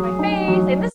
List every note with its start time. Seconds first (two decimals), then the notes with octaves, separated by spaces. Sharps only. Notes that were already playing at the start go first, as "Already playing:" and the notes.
Already playing: F#3 G#4
0.19 D#4
0.48 F#3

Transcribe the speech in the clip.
my face and this